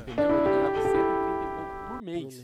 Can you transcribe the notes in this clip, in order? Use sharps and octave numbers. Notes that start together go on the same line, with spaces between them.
D4
E4
G4
A4
G4
E4